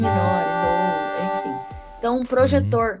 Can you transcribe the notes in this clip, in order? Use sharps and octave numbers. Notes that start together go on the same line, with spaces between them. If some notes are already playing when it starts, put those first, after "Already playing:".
D4 G4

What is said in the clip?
menores ou enfim. Então, um projetor, uhum.